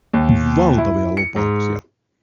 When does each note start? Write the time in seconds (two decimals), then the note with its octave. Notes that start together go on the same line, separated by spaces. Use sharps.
0.13 D#2
0.78 E4
1.17 C#7
1.36 G#2